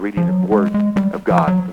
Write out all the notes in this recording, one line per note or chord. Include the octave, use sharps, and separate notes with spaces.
F3
F#3
G#3
G#3
G3
F3
F#3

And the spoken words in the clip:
reading of the Word of God for